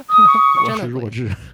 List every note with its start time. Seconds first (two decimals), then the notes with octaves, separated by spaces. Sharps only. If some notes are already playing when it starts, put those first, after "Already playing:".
0.09 D#6
0.27 C#6